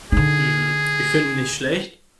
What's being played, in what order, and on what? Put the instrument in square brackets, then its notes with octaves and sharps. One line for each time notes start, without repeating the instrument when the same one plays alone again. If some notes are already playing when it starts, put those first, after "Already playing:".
[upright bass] D3 D#4 [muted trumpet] G#4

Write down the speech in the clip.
Hm, ich finde ihn nicht schlecht.